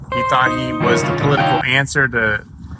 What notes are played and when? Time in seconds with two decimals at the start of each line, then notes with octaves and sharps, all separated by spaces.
0.12 C5
0.46 D#4
0.80 D#3 G3 F4 A#4 C#5
1.03 C#3 F4
1.20 A#2 D3 D#3 G3
1.37 D#4 C#5 F5 G5